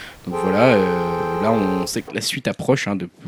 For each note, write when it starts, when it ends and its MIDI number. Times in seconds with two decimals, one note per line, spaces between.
0.32 1.83 68
0.32 1.83 69
0.32 1.83 72
0.32 1.83 79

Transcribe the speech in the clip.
Donc voilà, euh, là on sait que la suite approche hein, de,